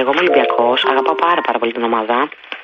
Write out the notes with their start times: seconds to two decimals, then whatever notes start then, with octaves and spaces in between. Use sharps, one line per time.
0.06 F6
0.26 F4 A4 B4 C#5 D#5 F5
0.82 G4 A#5 C6 F6
1.27 A#5 C6 F6 A6 A#6